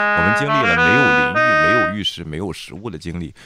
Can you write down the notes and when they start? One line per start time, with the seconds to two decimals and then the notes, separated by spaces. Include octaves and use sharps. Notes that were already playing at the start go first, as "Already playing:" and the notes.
Already playing: G#3
0.48 A3
0.63 A#3
0.77 B3
1.35 D#4